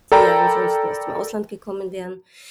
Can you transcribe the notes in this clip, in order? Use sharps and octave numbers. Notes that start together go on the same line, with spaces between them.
A4 A#4 D5 G5 A#5 B5